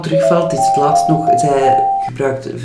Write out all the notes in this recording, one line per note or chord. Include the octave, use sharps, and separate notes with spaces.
C#5
E5
G5
F5
F5
G5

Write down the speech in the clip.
terugval. Het is het laatst nog, zij gebruikt,